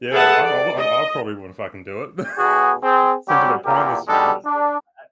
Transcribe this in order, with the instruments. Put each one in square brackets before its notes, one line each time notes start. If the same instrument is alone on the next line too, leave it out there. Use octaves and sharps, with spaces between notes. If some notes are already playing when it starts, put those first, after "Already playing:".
[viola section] G#4 A4 B4 E5 F#5 A5
D5
D#5
[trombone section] B1 B2 F#4 G#4
C4 G#4
F#3 G3 C4 C#4 F#4 G4
E2 A#2 G4 A#4
B2 G3 G#3 D4 D#4 A4
D4